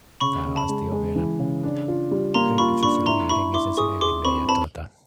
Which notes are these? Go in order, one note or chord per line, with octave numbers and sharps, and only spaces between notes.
C#3 B5 C#6
C#3
A5 B5
G#3
G#3
E3
C#3
D4
F4
G3
A#3 A#5 C6
F4 B5 C#6
D4 B5 C#6
E4 A#5 C6
E4 B5 C#6
E4 C6 D6
G#4 C#6 D#6
G#4 C6 D6
C4 B5 C#6
C4 A5 B5